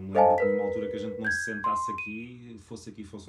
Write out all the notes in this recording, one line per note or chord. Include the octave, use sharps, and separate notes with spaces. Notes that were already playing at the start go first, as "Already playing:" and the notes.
A4 C5 D#5 F5 G#5 A5
A#4 B4 B6
G6 G#6
C6
D#7